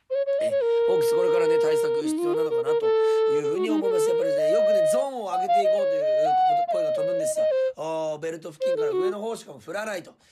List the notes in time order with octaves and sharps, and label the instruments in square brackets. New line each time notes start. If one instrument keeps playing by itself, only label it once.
[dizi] C5
C#5
C#5
D#5
C#5
A#4
D#4
F4
A#4
A#4
A#4
A4
A4
F#4
D#4
A#4
A4
A#4
C#5
D#5
F#5
F5
D#5
C#5
D#5
F#5
F5
F5
D#5
C#5
D#5
D#5
C5
C5
A4
F#4